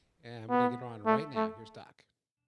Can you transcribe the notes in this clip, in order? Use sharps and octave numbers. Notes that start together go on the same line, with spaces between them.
B3
A3
A3